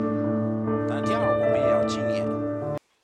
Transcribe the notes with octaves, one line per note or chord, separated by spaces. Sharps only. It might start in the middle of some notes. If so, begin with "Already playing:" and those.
Already playing: A2 A3 D4
A2
A3 D4
A2 D5
D5
A3 D4 E5
E5
D5
A2 D5
A3 D4
D3